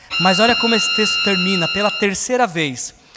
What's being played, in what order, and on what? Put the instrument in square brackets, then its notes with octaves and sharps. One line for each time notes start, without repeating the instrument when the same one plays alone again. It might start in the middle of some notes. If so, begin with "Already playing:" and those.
[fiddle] E6 F6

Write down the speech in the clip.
Mas olha como esse texto termina, pela terceira vez.